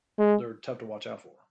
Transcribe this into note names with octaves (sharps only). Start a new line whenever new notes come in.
G#3